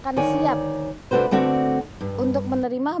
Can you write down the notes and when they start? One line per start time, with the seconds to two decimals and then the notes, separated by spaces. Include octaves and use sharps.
0.16 D2 D#3 C#5 D5 G#5
1.11 C3 A3 D4 F#4 B4 C5
1.31 D3 A3 C4 F#4 D5
2.01 G2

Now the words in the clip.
akan siap untuk menerima